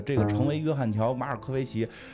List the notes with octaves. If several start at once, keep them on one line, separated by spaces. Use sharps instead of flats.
G#2